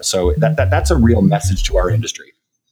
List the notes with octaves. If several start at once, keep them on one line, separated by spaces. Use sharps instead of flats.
D2
D#3
F#2
C#2
F2
D#3
F#2
D1
F#1
A2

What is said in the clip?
So that, that that's a real message to our industry.